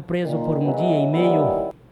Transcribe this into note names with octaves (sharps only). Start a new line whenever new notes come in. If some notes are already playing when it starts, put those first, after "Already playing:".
A#2 D#3
E3 F#3 G#3 B3
A#2 D#3 G3 B3 C#4 E4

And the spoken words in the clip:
preso por um dia e meio,